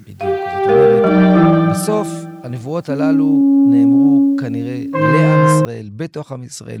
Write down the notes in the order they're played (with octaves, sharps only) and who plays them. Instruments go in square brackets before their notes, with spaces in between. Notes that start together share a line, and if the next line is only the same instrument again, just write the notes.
[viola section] G4 [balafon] F5
[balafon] G#3 A#4 F5
[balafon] F#3 D#4 [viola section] D5 G5
[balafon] E3 E4
[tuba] C#4
[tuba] D#3 [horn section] C5